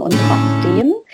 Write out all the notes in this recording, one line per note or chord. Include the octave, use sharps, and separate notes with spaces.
A2 D3 A3 C#4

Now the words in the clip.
Und trotzdem